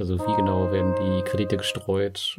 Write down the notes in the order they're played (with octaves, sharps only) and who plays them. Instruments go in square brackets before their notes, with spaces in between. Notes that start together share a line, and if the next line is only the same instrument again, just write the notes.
[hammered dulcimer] D#4 [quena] C5